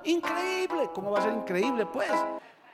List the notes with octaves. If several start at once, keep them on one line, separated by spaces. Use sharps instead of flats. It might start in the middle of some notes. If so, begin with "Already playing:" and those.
A3 D4 F4
E3
G#3 C4 E4
E3
G#3 C4 E4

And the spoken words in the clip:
Increíble. ¿Cómo va a ser increíble? Pues